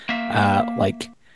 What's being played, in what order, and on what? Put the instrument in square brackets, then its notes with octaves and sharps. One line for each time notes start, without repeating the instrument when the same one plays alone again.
[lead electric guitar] A#3 E5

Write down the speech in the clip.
uh, like